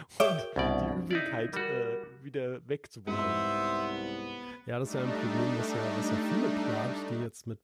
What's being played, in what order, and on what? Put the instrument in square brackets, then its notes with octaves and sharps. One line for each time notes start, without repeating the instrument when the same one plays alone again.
[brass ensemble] F#4 G#4 A#4 [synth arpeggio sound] C#5 E5 D6 [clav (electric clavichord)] G5
[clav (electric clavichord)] C2 B2 D5 [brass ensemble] G2 G3 C4
[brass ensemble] F#1 [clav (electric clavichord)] D#4 E4 D5
[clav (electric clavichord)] G3 F#4 [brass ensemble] A#4
[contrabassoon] C2 [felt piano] G#2 [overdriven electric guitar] B3 [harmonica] C5 E5
[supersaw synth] G3 A3 D4 D#4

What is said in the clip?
und die Übelkeit äh, wieder wegzubekommen. Ja, das ist ja ein Problem, was ja, was ja viele plagt, die jetzt mit